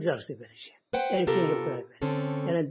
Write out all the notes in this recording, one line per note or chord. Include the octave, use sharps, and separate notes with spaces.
B4 C5 F#5 G5
C3 B3 F4 G4 A4 A#4
D3 C4 C#4 A4